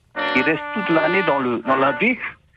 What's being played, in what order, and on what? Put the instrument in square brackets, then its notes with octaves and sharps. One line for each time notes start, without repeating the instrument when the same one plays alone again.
[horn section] B2 F#3 A#3 C#4 D4
D4
G2 F#3 C#4
F#2 E3 A#3 C#4 D4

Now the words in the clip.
qui reste toute l'année dans, le, dans la baie.